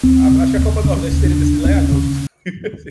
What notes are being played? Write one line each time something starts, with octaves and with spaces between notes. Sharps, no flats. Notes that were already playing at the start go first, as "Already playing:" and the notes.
D#2 C4
C#3
D#2
C#3 C#4
D#2
D4
C#3
D#2 C#4
C#3